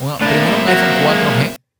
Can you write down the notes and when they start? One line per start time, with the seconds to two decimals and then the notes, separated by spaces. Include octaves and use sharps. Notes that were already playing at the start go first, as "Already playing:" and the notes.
0.21 A2 A#3 C4 D4 E5
0.68 F#3 A#3 F#4
1.09 G#3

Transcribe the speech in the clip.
primero un iPhone 4G